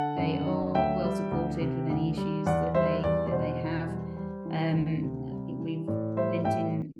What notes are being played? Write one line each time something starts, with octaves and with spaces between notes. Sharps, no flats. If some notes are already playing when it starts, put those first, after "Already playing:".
Already playing: D3 F#5 A5
F#2
F#3
D2 E5 G5
G3
D2
C3
D2
G3
E2 D5 F#5
G3 C5 E5
E2 D5
D5
B2 C5
E2
G3
G3
E3
D2
C3
G3
E3
A2 D5
G3 C5 E5
A2 E5 G5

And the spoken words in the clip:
they are well supported with any issues that they that they have. Um, I think we've lent in